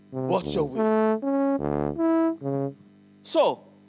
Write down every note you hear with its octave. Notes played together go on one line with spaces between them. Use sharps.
C3
D2
A3
C#4
D2
E4
C#3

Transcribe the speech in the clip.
but your will. So